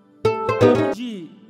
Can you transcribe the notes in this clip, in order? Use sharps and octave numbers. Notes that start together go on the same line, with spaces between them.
A4
C5
B3 D#4 G4
C#4 D#4